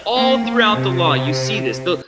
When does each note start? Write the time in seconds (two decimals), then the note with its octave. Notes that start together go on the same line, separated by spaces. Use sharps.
0.17 A#3
0.45 A#3
0.73 C3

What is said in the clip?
all throughout the law, you see this the,